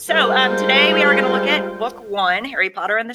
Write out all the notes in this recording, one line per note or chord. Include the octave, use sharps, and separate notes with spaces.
G3 G#3 F4 A#4 C5